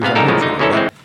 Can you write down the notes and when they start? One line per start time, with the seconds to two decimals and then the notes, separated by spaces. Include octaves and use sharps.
0.02 G#2 C3 B3 F5
0.15 A#1 G#2 G3 D#4 A4 A#4
0.28 B1 A2 C#3 F3 G#3
0.41 D3 D#4
0.59 B2 D3 C#4 E4 A4
0.73 E3 G#3 C4